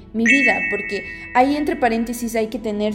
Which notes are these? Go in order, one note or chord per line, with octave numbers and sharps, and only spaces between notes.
A#6 B6 C#7 E7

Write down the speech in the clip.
mi vida, porque ahí entre paréntesis hay que tener